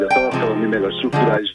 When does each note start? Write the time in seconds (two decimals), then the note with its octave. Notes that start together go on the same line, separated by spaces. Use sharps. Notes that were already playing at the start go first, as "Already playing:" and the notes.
Already playing: G3
0.10 G5
0.31 C3 F3 G#3
1.12 D3 F3 G#3